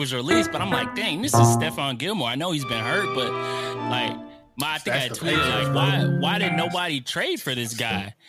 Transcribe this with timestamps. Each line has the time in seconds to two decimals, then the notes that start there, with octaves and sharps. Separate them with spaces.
0.31 E4
0.72 B3
1.34 A#2
2.62 B2 G4 D#5 D6
3.30 E4
3.76 A#2 D4 E4 A5
5.32 E2 D3 A#4 E5
5.51 C#3 C5 D6
5.95 F3 G3 G6
6.43 B2 F5 G5